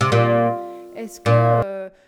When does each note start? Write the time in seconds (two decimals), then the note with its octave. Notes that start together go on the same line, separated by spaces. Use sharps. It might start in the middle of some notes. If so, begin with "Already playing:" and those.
0.01 C3
0.12 A#2
1.26 A#2